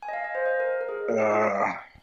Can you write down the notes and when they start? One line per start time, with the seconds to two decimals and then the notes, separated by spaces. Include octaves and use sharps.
0.03 G#5
0.09 D#5
0.13 F5
0.24 D#5
0.35 C5
0.46 D#5
0.60 A#4
0.81 A#4
0.89 G#4
1.31 F4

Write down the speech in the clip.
Ah,